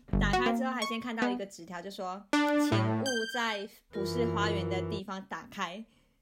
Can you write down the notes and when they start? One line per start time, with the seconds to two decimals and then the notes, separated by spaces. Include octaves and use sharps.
0.13 G1
0.33 F#4
0.46 A#3
0.82 C#6
1.22 B3
2.33 D4
2.72 A2
3.06 G6
3.94 F#2 E3 F4 A#4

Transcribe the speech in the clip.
打开之后还先看到一个纸条，就说请勿在不是花园的地方打开